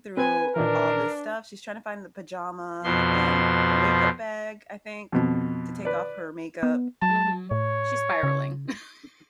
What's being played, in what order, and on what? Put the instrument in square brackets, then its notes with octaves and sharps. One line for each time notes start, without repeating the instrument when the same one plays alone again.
[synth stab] C4 G#6 [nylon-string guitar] B4 [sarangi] G#5
[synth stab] A#2 D#3 E3 [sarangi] D4 [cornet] A#4
[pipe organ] F2 B2 F3 C6
[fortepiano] F2 B2
B4 D5
[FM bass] B3
[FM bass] F#3 [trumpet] A5
[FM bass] A2 [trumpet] C#5
[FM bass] C#3